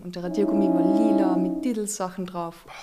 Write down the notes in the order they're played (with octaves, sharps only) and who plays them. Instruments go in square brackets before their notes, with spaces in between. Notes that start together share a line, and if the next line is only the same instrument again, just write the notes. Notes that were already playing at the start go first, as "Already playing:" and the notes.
[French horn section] C#4 D#4 E4